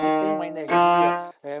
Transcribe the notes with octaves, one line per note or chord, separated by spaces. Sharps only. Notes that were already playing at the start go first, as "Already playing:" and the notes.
Already playing: D#3
F3